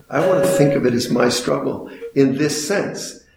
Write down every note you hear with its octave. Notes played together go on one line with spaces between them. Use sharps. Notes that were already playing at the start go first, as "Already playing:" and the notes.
C#5
A#4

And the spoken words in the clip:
I want to think of it as my struggle in this sense.